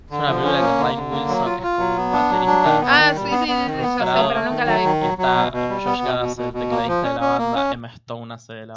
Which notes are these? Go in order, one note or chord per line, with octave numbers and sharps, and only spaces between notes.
D3
F3
C#4
A#3
D3
D3
A#3
F#3
F4
F4
F#3
B3
D4
F#3
D4
D#3
B3
D#3
G3
B3
B3
D#3
B3
F#3
A3
A3
D#3
F#3
D#3
F#3
F#3
B2
B2
G3
B3
B2
B2
B2
B2
A#3
F3
C#4
C#4
A#3
C#4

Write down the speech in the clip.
Es una película que Ryan Wilson es como un baterista de rock Ah, sí, sí, sí, sí, ya sé, pero nunca la vi. Y está Josh Gad hace el tecladista de la banda, Emma Stone hace de la